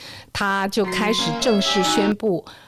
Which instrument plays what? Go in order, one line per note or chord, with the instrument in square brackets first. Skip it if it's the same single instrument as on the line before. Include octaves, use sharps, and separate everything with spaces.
[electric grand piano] F#3 A#5 C7 [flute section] C6
[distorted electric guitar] A#3 [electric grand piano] C#4
[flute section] C#5 [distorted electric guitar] E5
[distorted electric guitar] G4 D5 [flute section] G#5 E6
[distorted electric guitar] F#3 [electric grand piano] D#4 F#4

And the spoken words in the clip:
他就开始正式宣布，